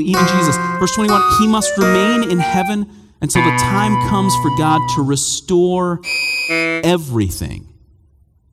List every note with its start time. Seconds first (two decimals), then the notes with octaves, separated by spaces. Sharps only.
0.14 F3 F#4 C5
1.09 F#4 D#6
1.61 D5
1.81 A#3 D#4
2.38 G5
3.35 B2 B5
6.05 D7 D#7
6.50 E3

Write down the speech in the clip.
even Jesus. Verse 21, he must remain in heaven until the time comes for God to restore everything.